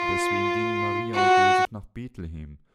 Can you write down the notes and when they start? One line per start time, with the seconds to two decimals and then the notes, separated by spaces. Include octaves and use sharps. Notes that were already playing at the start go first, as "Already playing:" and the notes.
Already playing: F4
1.14 F#4